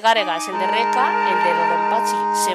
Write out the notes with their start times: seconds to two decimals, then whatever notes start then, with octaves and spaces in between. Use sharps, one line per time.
0.17 D#4 G#5 D6
0.52 G#3 D#4 A#4 A5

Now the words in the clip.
Garega es el de Reka, el de Dodonpachi se